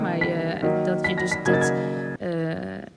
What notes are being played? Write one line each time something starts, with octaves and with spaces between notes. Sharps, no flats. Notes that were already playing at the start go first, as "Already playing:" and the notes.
Already playing: C3 D#3 G3 A#3
B6
D#3 F#3 A#3 D#4
B6
A#6
B6
C#3 F#3 A#3 D#4 G#6
A6
G#6